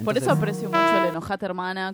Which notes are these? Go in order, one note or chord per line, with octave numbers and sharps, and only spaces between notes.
D#3 F#3 F4
E4